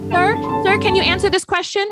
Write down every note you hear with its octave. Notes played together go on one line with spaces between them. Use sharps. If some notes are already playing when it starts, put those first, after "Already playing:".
Already playing: G2 D3 E3
D3
D3 A5
C6
D3 A5
G2 C6
D2 A5
D2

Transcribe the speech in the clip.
Sir, sir, can you answer this question?